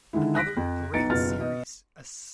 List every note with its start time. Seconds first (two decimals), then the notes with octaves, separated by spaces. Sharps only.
0.13 D3 D#3 G#3 E4
0.35 F#6 A#6 B6 D7
0.57 F2
0.94 B1 B2 A#5 A6 C#7 D7
1.10 F#1 B2 F4 F6 A6
1.39 B2 D#5